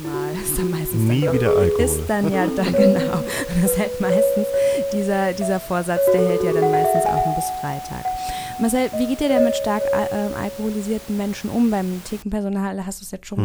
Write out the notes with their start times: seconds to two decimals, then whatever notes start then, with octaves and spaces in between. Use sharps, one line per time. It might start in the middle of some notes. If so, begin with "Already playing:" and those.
0.05 E4
0.14 F#4
0.58 F#4
1.22 B4
1.34 A4
1.46 G#4
2.34 A4
2.74 C#5
2.78 B4
3.66 B4
4.04 B4
4.10 C#5
4.54 C#5
5.41 E5
5.97 C#5
6.07 F#4
6.18 A4
6.29 A4
6.40 F#4
6.51 G#4
6.62 F#5
6.73 F#5
6.84 E5
6.95 E5
7.06 G#5
7.17 F#5
8.05 F#5
8.93 D#5
9.29 C#5
9.36 D#5
9.81 C#5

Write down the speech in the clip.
Mal ist dann meistens Nie dann wieder Alkohol. Ist dann ja da genau. Und das hält meistens, dieser, dieser Vorsatz, der hält ja dann meistens auch nur bis Freitag. Marcel, wie geht ihr denn mit stark äh, alkoholisierten Menschen um? Beim Thekenpersonal hast du es jetzt schon hm.